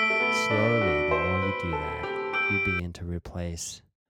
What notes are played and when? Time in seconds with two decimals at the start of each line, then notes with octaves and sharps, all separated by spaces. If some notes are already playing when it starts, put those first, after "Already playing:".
Already playing: A3 E6 B6 D7 G7
0.10 A3
0.20 B3
0.50 D4
0.81 F#4
1.11 C5
1.42 B4
1.73 A4
2.03 G4
2.33 G4 E6 G6 D7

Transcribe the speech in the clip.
slowly, the more you do that, you begin to replace